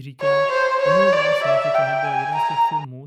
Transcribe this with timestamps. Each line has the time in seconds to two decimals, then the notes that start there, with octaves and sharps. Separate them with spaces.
0.21 C#5
0.52 C5
0.82 C#5
1.13 D5
1.44 E5
1.74 G5
2.04 G#5
2.35 A#5